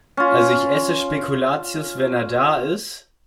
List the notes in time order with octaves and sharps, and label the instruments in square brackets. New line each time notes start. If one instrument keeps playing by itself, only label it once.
[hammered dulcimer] C#4 F4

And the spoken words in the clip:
also ich esse Spekulatius, wenn er da ist.